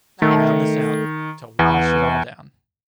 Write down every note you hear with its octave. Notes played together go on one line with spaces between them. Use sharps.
D#3 A3
E2 B3